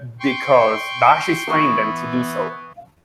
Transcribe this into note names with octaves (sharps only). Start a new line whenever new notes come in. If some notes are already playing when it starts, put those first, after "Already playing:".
G5 C6 C#6
E3 B3 C#6 D#6 E6